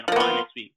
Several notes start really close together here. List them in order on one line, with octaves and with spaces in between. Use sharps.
F3 A#3 B3 F4